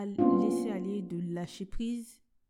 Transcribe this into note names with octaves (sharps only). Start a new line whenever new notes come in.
A#3 B3 C#4 D4 F4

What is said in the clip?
laisser aller, de lâcher prise.